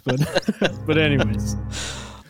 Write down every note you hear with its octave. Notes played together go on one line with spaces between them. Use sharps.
C2 G#2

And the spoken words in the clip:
But but anyways,